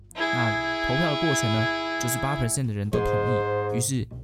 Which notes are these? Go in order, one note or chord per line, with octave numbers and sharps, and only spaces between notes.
E4 G#4
G#2 G#3 C5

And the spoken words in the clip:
那 投票的过程呢，九十八 percent 的人都同意，于是